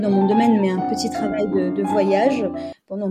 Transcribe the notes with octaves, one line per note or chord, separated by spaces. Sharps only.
C#2 B2
G5
A5
G#5
C#2 B2 A5
A#5
F2 D3 F#5
F2 D3 F5
F#2 D3
G#5
F#2 D3 A5
G#5
F2 D3 D5
E5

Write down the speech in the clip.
dans mon domaine, mais un petit travail de, de voyage pendant